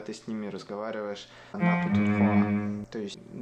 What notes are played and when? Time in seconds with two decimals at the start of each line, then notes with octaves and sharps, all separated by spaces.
1.60 F3
1.90 G#2